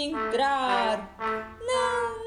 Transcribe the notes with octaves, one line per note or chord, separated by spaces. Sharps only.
A3
G3
A3
A#3